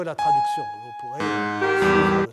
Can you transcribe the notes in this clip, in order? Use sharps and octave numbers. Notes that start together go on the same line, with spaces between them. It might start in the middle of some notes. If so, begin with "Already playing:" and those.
G#5
G#2
D#3 G4
E2 G3